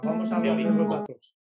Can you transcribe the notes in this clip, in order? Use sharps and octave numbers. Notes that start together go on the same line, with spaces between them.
A3
A3
G#3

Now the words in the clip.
Vamos a hablar de los datos.